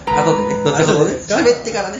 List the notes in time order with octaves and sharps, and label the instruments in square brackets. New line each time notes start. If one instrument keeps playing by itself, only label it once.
[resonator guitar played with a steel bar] G#3 B4 A#5